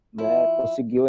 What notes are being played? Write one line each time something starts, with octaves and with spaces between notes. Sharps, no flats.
F3 E4